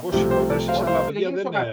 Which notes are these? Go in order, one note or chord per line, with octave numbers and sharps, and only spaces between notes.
C2 C3 F3 A3 G4
G4 C5
A4 D5
C5 F5
C5 F5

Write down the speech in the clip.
κακός υπόθεσης, Όχι, αλλά όχι, παιδιά δεν δεν είναι είναι...